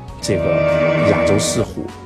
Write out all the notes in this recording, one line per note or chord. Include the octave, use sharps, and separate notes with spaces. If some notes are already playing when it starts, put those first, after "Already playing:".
E2 D#3 D5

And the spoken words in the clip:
这个亚洲四虎